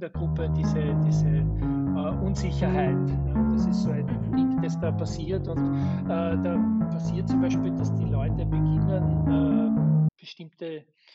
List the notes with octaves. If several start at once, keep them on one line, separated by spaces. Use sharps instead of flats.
D#2
D#2
G#3
D#3
G#1
G#1
C#3
F#2
C#2
C#2
F#3
C#3
C#2
A3
F#3
C3
A1
C4
E3
G#2
F#1
F#1
C#3
F#2
F#2
F#2
A3
E3
A1
C4
E3
A2
G#1
G#1
D#3
G#2
D#2
C#4
A3
D#3